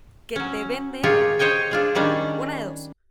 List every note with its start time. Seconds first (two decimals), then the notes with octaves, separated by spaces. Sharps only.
0.36 F#3 C#4
1.03 F4 G4 G#4 A#4 C5 C#5
1.39 C5 C#5 D#5 G5 G#5
1.71 D4 F4 G#4
1.95 D#3 G3 C#4 D4